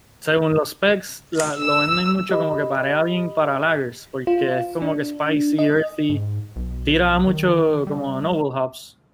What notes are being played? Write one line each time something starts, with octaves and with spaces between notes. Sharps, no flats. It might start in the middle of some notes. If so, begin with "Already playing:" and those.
E6
G4 D#5 B5
F4
D4
D#5
G#2
B1
D#3
G3